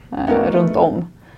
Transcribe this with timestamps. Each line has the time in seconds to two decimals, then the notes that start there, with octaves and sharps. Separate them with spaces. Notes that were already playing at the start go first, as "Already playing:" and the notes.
0.27 A3 B3 D#4 F#4 A#4 D5
0.53 A3 B3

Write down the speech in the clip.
eh, runt om.